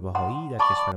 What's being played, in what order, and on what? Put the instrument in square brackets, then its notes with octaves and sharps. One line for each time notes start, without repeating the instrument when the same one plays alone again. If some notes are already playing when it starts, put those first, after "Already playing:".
[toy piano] F#5 A#5 C6
[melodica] D5 [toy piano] A5 B5 C#6